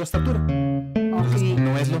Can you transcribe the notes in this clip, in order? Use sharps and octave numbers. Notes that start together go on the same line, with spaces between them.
D#2
C#3
A3
B2
C3